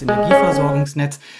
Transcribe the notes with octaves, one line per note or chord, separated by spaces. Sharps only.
G#3
C#4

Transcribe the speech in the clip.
Energieversorgungsnetz.